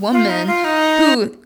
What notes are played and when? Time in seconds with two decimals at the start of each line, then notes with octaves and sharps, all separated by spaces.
0.12 F4
0.30 D#4
0.47 F4
0.64 D#4